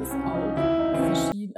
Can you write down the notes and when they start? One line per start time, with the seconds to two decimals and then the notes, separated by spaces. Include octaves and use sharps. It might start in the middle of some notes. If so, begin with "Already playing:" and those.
Already playing: C2 C4
0.11 C#4
0.23 C3 F3
0.34 D#4
0.57 D#2 E4
0.79 D#4
0.91 C#3 E3 C4
1.02 C#4